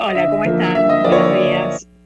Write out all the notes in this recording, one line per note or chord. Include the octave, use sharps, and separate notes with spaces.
D#5
D3 E5
F3 A#3
D3 E5
D#5
F3 A#3 D5
C#5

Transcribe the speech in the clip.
hola, ¿cómo están? Buenos días.